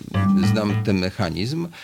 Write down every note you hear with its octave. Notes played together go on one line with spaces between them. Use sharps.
G2
A2
A2